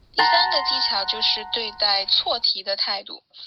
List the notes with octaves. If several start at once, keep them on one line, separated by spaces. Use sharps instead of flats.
F#5 A5 A#5 C6